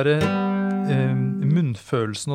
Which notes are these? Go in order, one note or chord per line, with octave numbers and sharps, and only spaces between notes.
G3 B3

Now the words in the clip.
derre eh, munnfølelsen